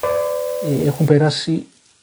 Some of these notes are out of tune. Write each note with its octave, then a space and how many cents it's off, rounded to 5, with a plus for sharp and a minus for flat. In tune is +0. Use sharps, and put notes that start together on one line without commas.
B4 +45 D5 +0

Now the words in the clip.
ε, έχουν περάσει,